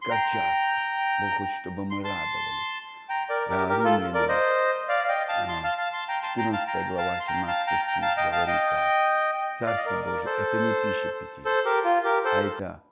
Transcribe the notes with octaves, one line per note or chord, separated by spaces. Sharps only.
C6
G5 A#5
C6
A5 C6
G5 A#5
A#4 D5
G4 A#4
G4 A#4
A#4
F4 A4
A#4 D5
C5 D#5
D5 F5
F5
D#5 G5
F5 A5
A5 C6
F5 A5
F5 A5
A5 C6
G5 A#5
A5 C6
G5 A#5
F5 A5
G5 A#5
F5 A5
C6
G5 A#5
F5 A5
G5 A#5
G5 A#5
F5 A5
D#5 G5
F5 A5
D#5 G5
D5 F5
D#5
A#4 D5
A#4 D5
A4 C5
A4 C5
G4 A#4
F4
G4 A#4
A4 C5